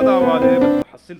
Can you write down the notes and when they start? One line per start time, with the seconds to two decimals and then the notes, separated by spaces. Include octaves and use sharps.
0.01 C4
0.21 B3
0.42 C4
0.61 D4